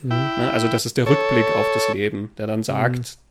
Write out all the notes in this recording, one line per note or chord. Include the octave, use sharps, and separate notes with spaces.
E4 G5
A4 C#5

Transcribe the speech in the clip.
Mhm. Ne? Also das ist der Rückblick auf das Leben, der dann sagt, mhm